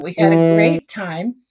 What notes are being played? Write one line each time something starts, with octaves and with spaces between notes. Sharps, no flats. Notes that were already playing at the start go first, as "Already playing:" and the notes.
E3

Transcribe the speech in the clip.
Uh, we had a great time.